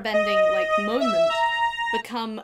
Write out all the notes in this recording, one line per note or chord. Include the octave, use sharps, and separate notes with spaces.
D#5
D#5
E5
A#5